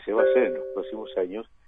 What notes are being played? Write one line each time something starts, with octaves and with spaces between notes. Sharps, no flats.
G4 C5 D5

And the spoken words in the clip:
se va a hacer en los próximos años